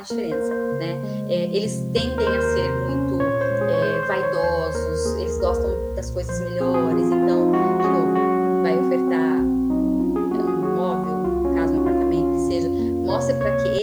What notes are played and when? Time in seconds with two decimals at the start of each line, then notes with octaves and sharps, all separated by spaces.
0.10 A#3 A#4
0.32 C5
0.41 A#3
0.51 C5
0.72 C#3
1.03 G#3
1.34 F3
1.65 C3
1.96 D#2 C5
2.18 A#4
2.27 D#2 C5
2.58 C3
2.89 C#4
3.19 A#2 C#5
3.41 C5
3.51 G#3
3.61 G#4
3.74 C#5
3.81 D#3 C5
4.03 C5
4.13 D#3
4.23 C#5
4.44 D#2 C5
4.74 D#2 A#4
5.05 A#3 G#4
5.26 A#4
5.37 C2 A#4
5.47 C5
5.67 A#1
5.98 A#2
6.29 F3 C5
6.61 C4 G#4
6.67 F#4
6.74 G#4
6.91 F3 F4
7.12 F4
7.22 F3
7.32 D#4
7.53 G#3 F#4
7.80 F#4
7.84 C#4 G#4
8.15 F#3 F#4
8.46 F#3
8.77 C4
9.07 C4
9.39 A#1
9.69 F#3 D#4
10.00 C#4 F4
10.16 G#4
10.31 A#3 F#4
10.47 G#4
10.62 F#3 F#4
10.83 F#4
10.94 F#3
11.04 F#4
11.24 C2 F4
11.45 C#4
11.55 C#4
11.66 D#4
11.78 F#4
11.86 D#3 F4
12.17 C#4
12.48 F2
12.79 A#3
13.10 C3 C#5
13.41 C#2 C#5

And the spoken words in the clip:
diferença, né? É, eles tendem a ser muito é, vaidosos, eles gostam das coisas melhores, então, de novo, vai ofertar um imóvel, uma casa, um apartamento, que seja, mostre para